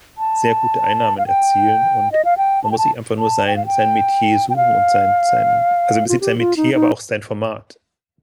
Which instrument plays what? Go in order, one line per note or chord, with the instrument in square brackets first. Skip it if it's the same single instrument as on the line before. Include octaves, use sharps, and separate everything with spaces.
[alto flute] A5
F5
G5
D#5
F5
G5
A5
G5
A5
A5
G5
F5
G5
G5
F5
F4
G4
F4
D#4
D#4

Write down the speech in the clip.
sehr gute Einnahmen erzielen und man muss sich einfach nur sein, sein Metier suchen und sein, sein, also im Prinzip sein Metier, aber auch sein Format.